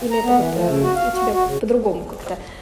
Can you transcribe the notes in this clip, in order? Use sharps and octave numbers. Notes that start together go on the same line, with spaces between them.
A#5
B3
E3
F3
C#3
F#4
F5
F#4
F#4
C#3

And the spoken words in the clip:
Или это вот э, у тебя по-другому как-то